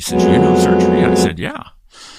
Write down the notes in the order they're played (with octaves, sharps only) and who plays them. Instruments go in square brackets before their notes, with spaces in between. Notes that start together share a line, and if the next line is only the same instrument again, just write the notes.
[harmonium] F2 F#3 G#3 B3